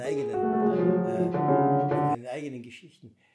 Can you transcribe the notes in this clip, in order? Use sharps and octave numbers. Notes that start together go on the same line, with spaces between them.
G#4
F#4
A3
A3
G#3
F#3
F3
F#3
F3
D3
C#3
D3